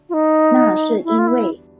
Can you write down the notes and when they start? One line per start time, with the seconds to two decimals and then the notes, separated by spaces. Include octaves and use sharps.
0.09 F4
0.14 D#4
1.05 E4
1.19 F4
1.28 E4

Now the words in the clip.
那是因为